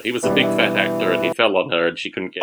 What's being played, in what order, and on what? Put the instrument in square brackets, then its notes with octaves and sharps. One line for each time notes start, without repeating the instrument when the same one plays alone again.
[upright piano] B2 G3 B3 D4 [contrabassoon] E3
[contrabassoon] D#3
E3